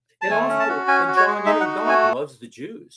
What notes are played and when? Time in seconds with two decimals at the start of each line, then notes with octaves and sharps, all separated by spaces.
0.22 A5
0.30 A3 G#5
0.49 C#4
0.60 A5
0.69 F#4
0.88 C#4 G#5
1.08 F#4
1.17 C#5
1.26 G#3
1.46 D#4 E5
1.60 F#5
1.65 F#4
1.85 A3 G#5